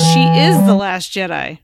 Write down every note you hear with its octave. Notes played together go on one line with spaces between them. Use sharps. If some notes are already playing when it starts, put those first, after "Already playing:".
Already playing: E3
G3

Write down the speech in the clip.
she is the Last Jedi.